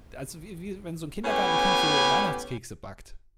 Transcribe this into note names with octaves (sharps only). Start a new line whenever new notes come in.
A2 B3 C#4 G4 G#5